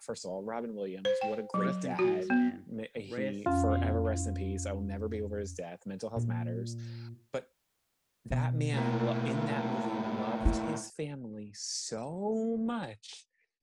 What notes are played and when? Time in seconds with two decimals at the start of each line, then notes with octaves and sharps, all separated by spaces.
1.05 C5
1.21 G5
1.54 F#3
1.99 F#4
2.30 B3
3.46 F2 C#4 F4
6.16 A#2
8.30 B2
8.74 A2 A#3
10.45 E4